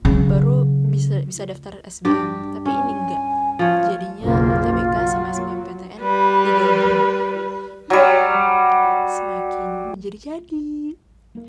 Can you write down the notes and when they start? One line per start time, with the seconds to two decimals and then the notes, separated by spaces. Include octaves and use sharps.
0.05 C#3 F#3
2.05 G2 G4
2.65 C#4 G#5
3.59 F3 F4 C#5
4.22 F#1 B1 A#3 F4
4.93 F#3
6.01 G3 B4
7.90 F#3 G3